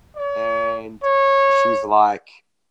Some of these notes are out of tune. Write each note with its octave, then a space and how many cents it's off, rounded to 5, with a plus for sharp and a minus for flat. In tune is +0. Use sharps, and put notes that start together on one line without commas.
C#5 +40
C#5 -15